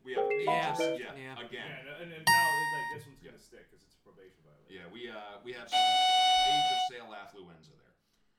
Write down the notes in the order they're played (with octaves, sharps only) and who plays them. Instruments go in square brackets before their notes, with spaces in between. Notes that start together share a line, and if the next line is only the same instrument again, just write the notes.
[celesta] G#4 A#4 C5 G5
G#4 C7 E7
D#5 F5 F#5 B5
G5 A5
E4 B4 D#5 D7 G7
[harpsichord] A#5
[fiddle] F#5